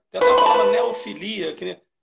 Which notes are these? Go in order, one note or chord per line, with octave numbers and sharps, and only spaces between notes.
B4
C6
B5
A5
B4